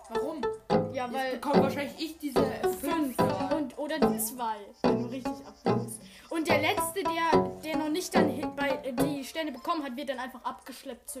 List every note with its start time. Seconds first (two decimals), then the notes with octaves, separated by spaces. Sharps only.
0.15 A4
0.43 A4
0.70 A1 G#2 E3 G#4
1.54 A1 G#2 F#3 A3
2.36 F#2 E3 A3 G#4
2.64 F#4
2.91 E4
3.19 A1 G#2 E3 E4
3.30 D4
3.40 C#4
3.51 D4
4.02 A1 A2 G#3
4.84 B1 B2 A3 C#4
5.26 C#4
5.67 B1 A2 G#3
6.50 G#2 G#3 D4
6.78 E4
7.05 E4
7.33 F#2 C#3 F#3 E4
7.74 C#4
8.15 A1 G#2 F#3 A3 C#4
8.43 C#4
8.61 C#4
8.70 D4
8.98 C#3 E3 C#4